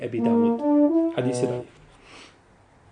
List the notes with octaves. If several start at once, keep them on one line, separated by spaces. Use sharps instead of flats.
A#3
D4
E4
B2